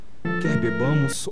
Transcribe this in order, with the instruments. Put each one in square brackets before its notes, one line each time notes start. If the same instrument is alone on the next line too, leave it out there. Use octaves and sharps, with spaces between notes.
[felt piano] F3 [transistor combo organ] A4
[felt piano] A3 [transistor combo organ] A#4
[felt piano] F3 [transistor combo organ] A#4
[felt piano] C#4